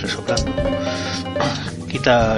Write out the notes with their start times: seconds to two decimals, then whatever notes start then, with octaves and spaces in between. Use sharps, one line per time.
0.08 G#3
0.27 C4 C#5
0.47 C4
0.57 D5
0.65 C4 C#5
0.72 D5
0.86 C4 D#5
1.06 C4
1.25 C4
1.36 D5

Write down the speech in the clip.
resoplando. Quita